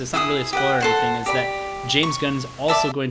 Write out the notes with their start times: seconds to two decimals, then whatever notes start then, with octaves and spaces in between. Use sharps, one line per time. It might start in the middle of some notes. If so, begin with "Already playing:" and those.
0.14 E4 G#4 F#5 D#6
0.53 G4 B4 F#5
0.80 A4 C5 F#5
1.26 G4 D5 B5
2.03 C#6
2.68 D5 E5 A5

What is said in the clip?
it's not really a spoiler or anything, is that James Gunn is also going